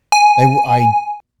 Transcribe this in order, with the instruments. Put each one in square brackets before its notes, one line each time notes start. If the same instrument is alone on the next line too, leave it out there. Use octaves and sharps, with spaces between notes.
[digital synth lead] G#5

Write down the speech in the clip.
they. I,